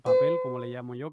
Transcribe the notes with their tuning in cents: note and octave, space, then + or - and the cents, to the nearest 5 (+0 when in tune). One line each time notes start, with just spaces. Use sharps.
C5 -45